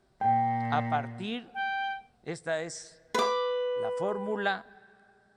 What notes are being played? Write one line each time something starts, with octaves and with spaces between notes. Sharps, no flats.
A#2 G5
G5
B4 D6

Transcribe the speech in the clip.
a partir, esta es la fórmula,